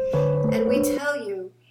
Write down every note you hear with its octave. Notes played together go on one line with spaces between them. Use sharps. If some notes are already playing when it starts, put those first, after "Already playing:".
Already playing: C5
D3 B4 C#5
C#5
A3 C5
B4 C#5
D4